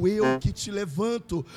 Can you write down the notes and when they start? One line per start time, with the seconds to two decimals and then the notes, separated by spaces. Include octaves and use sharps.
0.22 C3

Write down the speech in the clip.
eu que te levanto,